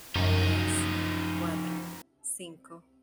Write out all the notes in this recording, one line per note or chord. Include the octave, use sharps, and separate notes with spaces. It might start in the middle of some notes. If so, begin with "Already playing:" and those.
F#2 F3 D#4